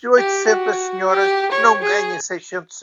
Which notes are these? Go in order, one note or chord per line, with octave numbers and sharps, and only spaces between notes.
G4
F#4
G4
C#5
G#4